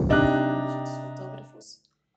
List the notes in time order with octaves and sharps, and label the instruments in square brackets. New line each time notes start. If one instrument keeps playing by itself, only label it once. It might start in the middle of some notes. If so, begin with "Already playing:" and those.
[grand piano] C3 D4 D#4 G4 F#6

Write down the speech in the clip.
trabalhos de outros fotógrafos,